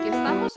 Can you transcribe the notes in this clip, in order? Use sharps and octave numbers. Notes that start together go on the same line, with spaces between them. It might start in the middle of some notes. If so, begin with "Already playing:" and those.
Already playing: E4 F#4
B3
G3